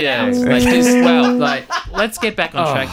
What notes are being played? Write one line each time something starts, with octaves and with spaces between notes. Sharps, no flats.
B3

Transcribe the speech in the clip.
get out. Like, just, well, like, let's get back on track ah.